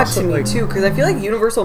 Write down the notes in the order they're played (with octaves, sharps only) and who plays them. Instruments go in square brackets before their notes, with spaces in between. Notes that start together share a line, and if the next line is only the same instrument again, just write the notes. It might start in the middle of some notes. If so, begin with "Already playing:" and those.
Already playing: [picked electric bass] G2
A#2
A#2
G#3
C#3
G#3
D#3
C#4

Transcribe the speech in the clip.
Also, to me like- too, because I feel like Universal